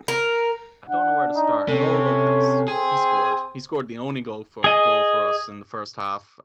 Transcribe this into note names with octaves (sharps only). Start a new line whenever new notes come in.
A#4
D4 F#5
D#4
C3 C#4 A4
C4 G#4
G#4 D#5